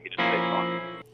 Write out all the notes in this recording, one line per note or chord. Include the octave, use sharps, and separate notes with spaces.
F3 A#3 C#4 E4